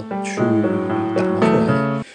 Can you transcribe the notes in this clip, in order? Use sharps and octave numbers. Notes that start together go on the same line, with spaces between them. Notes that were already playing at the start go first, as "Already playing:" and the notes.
Already playing: A3
G3
A2 G#3
F#3
A2
F#3
E2 A3
C#3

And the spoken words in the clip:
去打磨出来的。